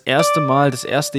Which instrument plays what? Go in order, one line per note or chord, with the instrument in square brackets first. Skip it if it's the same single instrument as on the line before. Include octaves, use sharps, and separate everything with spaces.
[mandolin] D5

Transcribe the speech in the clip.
erste Mal, das erste